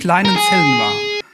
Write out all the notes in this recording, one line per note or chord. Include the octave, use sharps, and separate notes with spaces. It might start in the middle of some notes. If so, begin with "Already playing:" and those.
A#4
G#4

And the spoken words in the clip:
kleinen Zellen war.